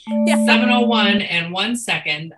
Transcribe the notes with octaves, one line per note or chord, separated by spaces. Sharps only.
A3 D5